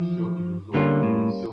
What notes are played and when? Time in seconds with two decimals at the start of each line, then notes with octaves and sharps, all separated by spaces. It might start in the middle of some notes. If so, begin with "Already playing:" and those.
Already playing: E3 F3
0.74 D3 G3 A#3 C#4 F4
1.03 A2